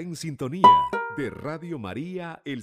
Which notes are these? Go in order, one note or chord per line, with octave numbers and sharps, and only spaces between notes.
B5
A#4